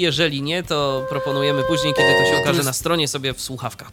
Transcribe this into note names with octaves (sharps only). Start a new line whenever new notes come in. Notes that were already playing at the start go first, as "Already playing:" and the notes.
C5
F#2 A#5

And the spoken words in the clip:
Jeżeli nie, to proponujemy później, kiedy to się Natomiast- ukaże na stronie, sobie w słuchawkach